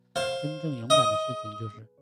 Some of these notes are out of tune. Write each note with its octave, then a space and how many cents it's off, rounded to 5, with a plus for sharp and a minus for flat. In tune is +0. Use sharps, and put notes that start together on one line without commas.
C5 +25 F5 +0
D#5 +25 D#6 +10